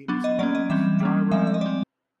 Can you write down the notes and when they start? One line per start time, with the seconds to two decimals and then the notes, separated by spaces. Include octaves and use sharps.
0.08 F#3 B3 D4
0.24 D#5
0.39 F#3 A#3 C#4 D5
0.55 D#5
0.70 E3 G3 C4 E5
1.00 G3 A#3 C#4
1.31 F3 G#3 C4 E5
1.47 E5
1.54 D#5
1.61 G3 C4 D5